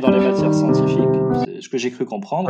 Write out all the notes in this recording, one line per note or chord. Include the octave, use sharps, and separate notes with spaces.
G3
D#3
C3
C3
B3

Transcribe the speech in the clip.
dans les matières scientifiques, c'est ce que j'ai cru comprendre.